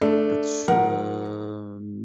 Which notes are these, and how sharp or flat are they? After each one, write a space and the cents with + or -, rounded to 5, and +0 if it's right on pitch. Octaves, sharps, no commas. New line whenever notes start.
A3 +0 D4 +0 A4 +0
F3 +30 A#4 +15 F#5 +0